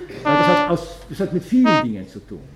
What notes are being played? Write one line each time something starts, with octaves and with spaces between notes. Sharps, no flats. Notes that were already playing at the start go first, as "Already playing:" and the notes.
D4
D#4